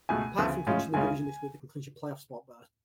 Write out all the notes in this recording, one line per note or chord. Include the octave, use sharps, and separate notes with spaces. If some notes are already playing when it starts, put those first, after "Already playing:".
C#2 B2 A3 G#5
D2 C#3 F3 B3
A2 G#3 C#4 F4
D2 C#3 G#3 C#4 F4 G#5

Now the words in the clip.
apart from clinching the division this week, they can clinch a playoff spot, but a